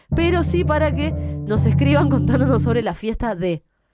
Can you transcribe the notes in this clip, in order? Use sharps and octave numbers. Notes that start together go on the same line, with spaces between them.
E2 D3 G3
F3
D3
D3
E3
F3
D3
F2 C#3 E3
D4